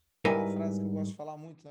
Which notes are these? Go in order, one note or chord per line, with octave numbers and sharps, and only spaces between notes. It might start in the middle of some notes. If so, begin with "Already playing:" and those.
G#2 G3 E4 A#4 B4 G#5